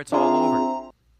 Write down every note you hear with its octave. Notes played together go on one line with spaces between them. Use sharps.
C4 D4 F4 G#4 E5 A#5 C6